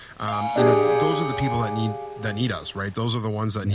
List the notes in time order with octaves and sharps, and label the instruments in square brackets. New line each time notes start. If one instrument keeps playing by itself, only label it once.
[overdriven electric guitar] F5 G#5
[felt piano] D4 G4 G#4